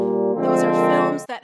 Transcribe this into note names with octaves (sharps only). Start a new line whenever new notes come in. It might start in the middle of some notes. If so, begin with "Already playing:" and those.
Already playing: A#2 G3 A#3
D3 F3 G#3 C4
A#4